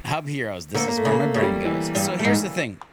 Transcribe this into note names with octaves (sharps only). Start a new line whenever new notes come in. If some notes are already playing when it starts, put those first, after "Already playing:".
D2 D3 A#3
A#3
A3
C#3
A#3
A3
C#3
G3
E3
G2 G3
A3
G#2 G#3